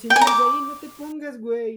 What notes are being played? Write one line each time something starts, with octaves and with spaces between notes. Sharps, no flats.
G5
G#5
A#5
D6